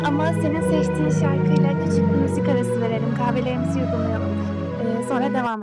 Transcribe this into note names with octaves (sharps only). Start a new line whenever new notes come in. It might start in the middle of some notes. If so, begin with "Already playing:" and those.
Already playing: G#2 E3 G#3 B4
E2 D#3 F#3
G#2 D#3 F#3 A#4
F#2 C#3 E3 G#3 A#4
A#2 F#3 B4
E2 C#3 G#3 C#5
F#2 C#3 E3 E5
D#5
F#2 E3 G#3 C#5
B2 G#3 B4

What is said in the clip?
ama senin seçtiğin şarkıyla küçük bir müzik arası verelim. Kahvelerimizi yudumlayalım. Ee, sonra devam